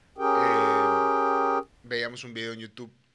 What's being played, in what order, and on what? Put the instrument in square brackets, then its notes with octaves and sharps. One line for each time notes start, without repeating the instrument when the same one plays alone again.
[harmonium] C#4 G4 G#4 A#4 G5